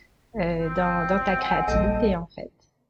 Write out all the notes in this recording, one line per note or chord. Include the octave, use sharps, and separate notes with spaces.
C4
F#5 G#5
A#1 G3 A4 D#5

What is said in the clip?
euh, dans, ta créativité, en fait.